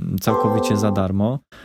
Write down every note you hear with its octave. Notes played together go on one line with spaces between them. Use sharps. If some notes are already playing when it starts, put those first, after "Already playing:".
B3 G4 A4 C5